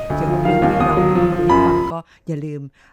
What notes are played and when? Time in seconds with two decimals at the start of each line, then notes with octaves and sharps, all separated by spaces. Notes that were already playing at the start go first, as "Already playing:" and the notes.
Already playing: D#5
0.10 D2
0.27 F3
0.45 D#3 F5
0.62 D#2
0.80 D#2 D#6
0.97 F#3
1.15 F3
1.32 F3
1.49 F#2 B5